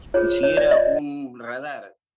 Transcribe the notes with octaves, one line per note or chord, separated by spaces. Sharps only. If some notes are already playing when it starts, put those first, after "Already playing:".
F4 G#4 C5 C#5
C#5
D5
D#5